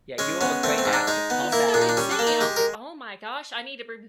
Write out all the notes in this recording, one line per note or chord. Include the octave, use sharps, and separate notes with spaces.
G#3 C#4
B3 C#4
A3 C4
C4
G#2
D4
G#3 D#4
B3
A#3 E4
A#2 D4
D#4
D4
G3 C#4
D4
A#3
D#4
G#3 G4
A#4